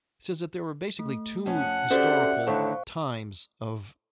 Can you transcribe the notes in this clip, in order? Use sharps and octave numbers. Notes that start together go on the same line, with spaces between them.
A3
F2 C#4 F#5
D3 C#4 F#4 G4 C5 D5 E5
A2 D3 D#3 A3 C5 F5 C#6